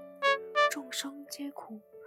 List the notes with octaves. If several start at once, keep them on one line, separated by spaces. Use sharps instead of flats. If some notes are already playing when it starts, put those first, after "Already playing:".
C#5
D5